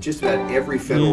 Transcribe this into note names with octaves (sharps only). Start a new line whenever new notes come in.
F#3 D4 G4 G5 B5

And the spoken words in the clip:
just about every federal